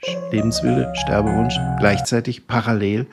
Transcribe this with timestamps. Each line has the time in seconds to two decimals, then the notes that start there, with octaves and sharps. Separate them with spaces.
0.03 C5
0.08 F3 C#5
0.38 C#2 D#5
0.56 D#5
0.67 F3 F5
0.98 C#2 G#5
1.26 F3 F#5
1.56 C3 F#5
1.86 F5